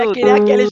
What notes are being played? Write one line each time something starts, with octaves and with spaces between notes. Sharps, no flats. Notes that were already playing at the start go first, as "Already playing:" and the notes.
G#3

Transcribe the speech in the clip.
tudo. aquele, aqueles